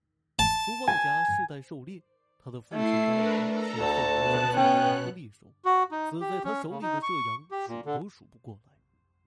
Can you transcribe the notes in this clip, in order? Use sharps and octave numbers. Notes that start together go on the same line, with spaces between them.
A5
G#5
A3 E4 C7
D4 A#4 B4
A4 A#5
D2 A5
B2 B3 F#6
C#4 G5
F#4
D#4
G4
C#4
C#3
D#4
C#6
G4
A#2
D3